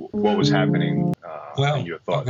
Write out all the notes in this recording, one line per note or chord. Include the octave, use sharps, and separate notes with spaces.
G#3
D3
F3
F3